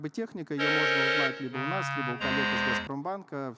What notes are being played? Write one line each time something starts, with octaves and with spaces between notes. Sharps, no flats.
C#4 A4 A#4 C5 C#5 D#5
C#3
E2 G#3 C5 A#5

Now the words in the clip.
бы техника, ее можно узнать либо у нас, либо у коллег из «Газпромбанка»,